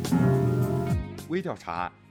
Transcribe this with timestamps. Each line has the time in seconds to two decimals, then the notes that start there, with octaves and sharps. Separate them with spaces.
0.12 F#2
0.21 G2 C3
0.43 B2
0.57 B2
0.65 C3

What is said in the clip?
微调查。